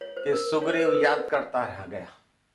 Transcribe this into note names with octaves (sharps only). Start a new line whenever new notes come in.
C#5
C5
A#4
C#5
C5
B4
A#4
A4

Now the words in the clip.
कि सुग्रीव याद करता रह गया।